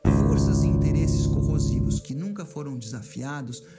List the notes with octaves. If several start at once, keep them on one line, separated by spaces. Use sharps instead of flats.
G#1 C#2